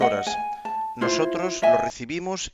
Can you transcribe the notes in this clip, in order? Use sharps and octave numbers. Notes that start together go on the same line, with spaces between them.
D#5 F#5
G#5
A5
E4 F4 C5
D#5 E5 G#5